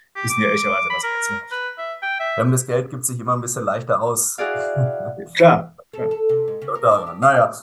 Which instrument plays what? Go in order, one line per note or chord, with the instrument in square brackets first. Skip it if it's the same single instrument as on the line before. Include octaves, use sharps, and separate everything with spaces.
[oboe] G4
D6
B5
A#4
B4
E5
G5
E5
[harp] E4 F#4 G#4 D5 F5
[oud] A4
A4
C3
G#2
C#3
A#4
D4
G4
F5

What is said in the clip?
ist mir ehrlicherweise etwas rätselhaft. Wir haben das Geld gibt sich immer ein bisschen leichter aus. klar, klar. Daran. Naja,